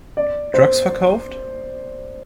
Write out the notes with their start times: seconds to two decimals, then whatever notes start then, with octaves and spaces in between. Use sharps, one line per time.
0.17 D5
0.54 C5